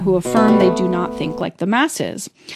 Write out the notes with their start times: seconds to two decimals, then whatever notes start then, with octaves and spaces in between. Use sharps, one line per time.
0.25 B2
0.36 B3
0.48 G3
0.60 A3